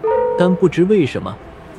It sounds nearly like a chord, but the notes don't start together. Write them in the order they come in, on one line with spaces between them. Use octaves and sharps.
A4 A#5 C5 B4